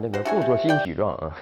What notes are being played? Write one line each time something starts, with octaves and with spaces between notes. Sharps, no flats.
F#4 C5
D4 F#4 G4 E5 G#5
F3
D5 G5